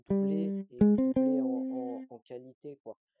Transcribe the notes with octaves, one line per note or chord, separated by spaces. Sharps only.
G3
G#3
C4
C4